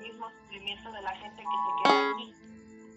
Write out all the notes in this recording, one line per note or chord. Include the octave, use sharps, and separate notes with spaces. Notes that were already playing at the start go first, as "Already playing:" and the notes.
G#5 B5 C#6
C#4 G#4